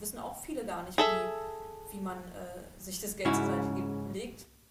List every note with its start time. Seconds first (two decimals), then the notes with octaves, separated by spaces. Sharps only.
0.98 G#4 A4 E5
3.25 G#2 C#3 C#4 E4 F#4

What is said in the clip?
Wissen auch viele gar nicht, wie, wie man äh, sich das Geld zur Seite legt,